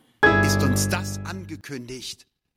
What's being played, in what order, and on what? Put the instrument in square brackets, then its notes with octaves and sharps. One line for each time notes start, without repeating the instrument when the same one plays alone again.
[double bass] G1 G2 [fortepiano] E4 G#4 [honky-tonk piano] G#6